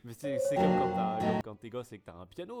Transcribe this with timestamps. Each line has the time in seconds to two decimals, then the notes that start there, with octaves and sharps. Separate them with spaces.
0.24 C#5
0.34 C5
0.45 C#5
0.56 B2 F#3 A#3 D4 G5
1.20 A2 F#3 B3 D#4